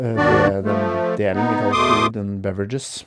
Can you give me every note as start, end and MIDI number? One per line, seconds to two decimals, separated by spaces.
0.17 0.48 39
0.17 0.48 47
0.17 0.48 51
0.17 0.48 62
0.17 0.48 66
0.17 0.48 74
0.63 1.15 53
0.63 1.15 57
1.33 1.72 59
1.33 1.72 63
1.72 2.06 40
1.72 2.06 47
1.72 2.06 57
1.72 2.06 84
1.72 2.06 86
1.72 2.06 87